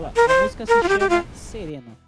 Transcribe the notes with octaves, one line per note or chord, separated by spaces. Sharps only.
A#4
C5
A#4
F4
G4
G4
F4